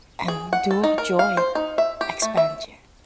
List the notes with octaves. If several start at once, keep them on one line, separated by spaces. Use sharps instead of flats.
G#4
F#5
A4
D#4
A#4
F5
C5
D#4
E5
G4
A3
E5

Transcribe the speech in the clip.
En door joy expand je.